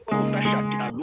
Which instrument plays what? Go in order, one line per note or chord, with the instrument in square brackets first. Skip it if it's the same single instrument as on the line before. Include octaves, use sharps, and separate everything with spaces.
[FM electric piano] C#3 A#3 D#4 [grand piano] G#3
[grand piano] G#3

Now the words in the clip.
povo está chateado,